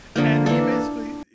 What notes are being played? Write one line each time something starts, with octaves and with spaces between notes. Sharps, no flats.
D3 F3 A#3
E3 A#3 D4 A4